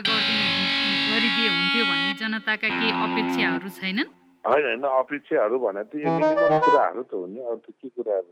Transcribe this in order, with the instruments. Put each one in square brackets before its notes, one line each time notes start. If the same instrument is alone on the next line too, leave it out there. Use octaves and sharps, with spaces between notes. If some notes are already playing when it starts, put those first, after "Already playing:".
[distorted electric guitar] C#4 G5
[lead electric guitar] F2
[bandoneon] E3
D#4
D5
D#3
B4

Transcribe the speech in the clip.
गरिदिनु हुन् गरिदिए हुन्थ्यो भन्ने जनताका केही अपेक्षाहरू छैनन्? होइन होइन अपेक्षाहरू भने त यो मिनिमम कुराहरू त हो नि। अरू त के कुराहरू